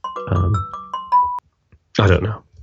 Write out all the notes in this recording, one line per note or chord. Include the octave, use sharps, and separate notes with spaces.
C6
F#4 B4 D6
D6
E6
D6
C6
B5